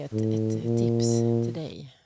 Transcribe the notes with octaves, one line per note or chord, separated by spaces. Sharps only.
A2
A#2